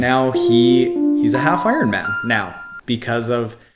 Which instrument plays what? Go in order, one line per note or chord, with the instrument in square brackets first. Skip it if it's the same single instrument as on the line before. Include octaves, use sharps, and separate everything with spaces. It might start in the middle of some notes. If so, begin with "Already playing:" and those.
[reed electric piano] F4
D4
B5
F6